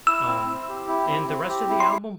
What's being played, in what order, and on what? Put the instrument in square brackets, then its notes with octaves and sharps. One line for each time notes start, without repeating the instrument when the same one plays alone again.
[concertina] E4 [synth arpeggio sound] E6
[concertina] C4
C4
G4
E4
C4
C4
G4
E4
[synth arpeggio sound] C6